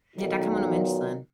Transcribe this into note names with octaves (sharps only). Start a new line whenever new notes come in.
B1 A#2 D#3 F#3